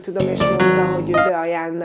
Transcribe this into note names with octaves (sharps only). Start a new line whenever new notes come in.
F#1
D2 C#3 F3 D5
G#1 F#3
D#5 F5